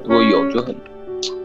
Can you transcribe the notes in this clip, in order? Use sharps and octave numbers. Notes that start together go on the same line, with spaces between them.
C#4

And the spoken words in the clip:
如果有，就很